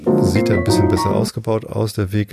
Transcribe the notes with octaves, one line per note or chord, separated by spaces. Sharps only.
D3 F3 F#3 G#3 A#3 C4
A#2 A#3 C4 C7
C#5 B6
A2 F3 F#3 D#4
A#5 C#6
G3 A3